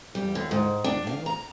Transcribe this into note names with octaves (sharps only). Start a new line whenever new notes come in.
G3
D3
G#2
D4
F5
A#5